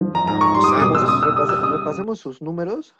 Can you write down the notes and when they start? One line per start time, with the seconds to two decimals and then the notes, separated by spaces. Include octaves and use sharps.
0.01 F3
0.15 A#5
0.27 G#2 A#5
0.41 C#6
0.55 G3 C6
0.64 D#6
0.69 D6
0.81 B2 D#6
0.95 E6
1.08 C#3 D#6
1.23 E6
1.36 G3 D#6
1.49 E6
1.62 C#3 D#6